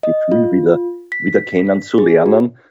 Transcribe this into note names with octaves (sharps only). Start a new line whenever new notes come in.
D#5
F4
B6
G#4
F#4